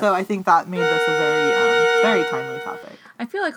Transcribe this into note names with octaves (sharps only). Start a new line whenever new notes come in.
A#4 F#5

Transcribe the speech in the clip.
so i think that made this a very um, very timely topic I feel like